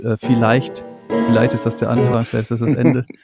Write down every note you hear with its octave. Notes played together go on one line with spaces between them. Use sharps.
E3 G3 A#3
D#3 A#3 C#4 E4
B2 G#3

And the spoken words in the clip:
äh, vielleicht Vielleicht ist das der Anfang, vielleicht ist das das Ende